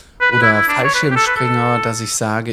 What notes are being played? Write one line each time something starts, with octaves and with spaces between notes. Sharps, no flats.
B4
B4
E4
E4
D4
C#5
B4
G4
A4
B4
A4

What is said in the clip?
oder Fallschirmspringer, dass ich sage,